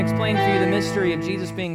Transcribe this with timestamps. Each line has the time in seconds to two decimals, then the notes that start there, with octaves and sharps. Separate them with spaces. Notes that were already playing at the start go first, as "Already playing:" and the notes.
Already playing: A2 E3
0.35 G4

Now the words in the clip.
explain for you the mystery of Jesus being